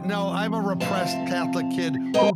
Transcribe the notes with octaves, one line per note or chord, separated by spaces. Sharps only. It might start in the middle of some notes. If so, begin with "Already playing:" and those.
Already playing: F2 C3 F3 C4 G5
C3 F3 A3 C4 F5 A5
A#3 D#5 G5